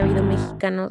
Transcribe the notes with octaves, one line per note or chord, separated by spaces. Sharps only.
G#1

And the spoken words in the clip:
habido mexicanos,